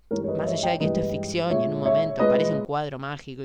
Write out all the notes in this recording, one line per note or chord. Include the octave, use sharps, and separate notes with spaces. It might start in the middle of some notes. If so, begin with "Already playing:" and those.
G2 E3 G#3 A#4 C#5
C#5
B4 D#5
D#5
C#5 E5
D#5 G5
G2 E3 G#3 B4 D#5
A#2 G#3 C#5 E5
C#5 E5
A#2 G#3 B4 D#5